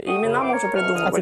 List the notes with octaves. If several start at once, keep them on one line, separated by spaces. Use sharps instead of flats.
A3 F#4 G5 D#6
F#2 C#3
F#2 B3 E4 C5 D6
A#4 C#5
F2 B2 A3 C#6 F6
C#2 D3 D#5 D#6 F6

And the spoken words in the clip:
И имена мы уже А придумывали.